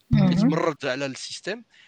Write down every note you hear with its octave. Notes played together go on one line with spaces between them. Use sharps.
D3
B3
E3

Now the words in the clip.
تيتمرد على ال système